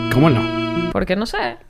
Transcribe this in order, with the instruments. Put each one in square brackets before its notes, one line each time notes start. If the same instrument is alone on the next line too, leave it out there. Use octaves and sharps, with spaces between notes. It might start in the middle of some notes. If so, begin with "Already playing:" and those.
Already playing: [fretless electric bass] A#2 [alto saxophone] E4
[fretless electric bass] A#2
F3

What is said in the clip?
¿Cómo no? Porque no sé.